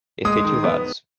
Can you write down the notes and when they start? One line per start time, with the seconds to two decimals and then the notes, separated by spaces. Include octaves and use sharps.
0.25 G#3 D#6
0.44 D#3
0.64 B3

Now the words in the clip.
efetivados.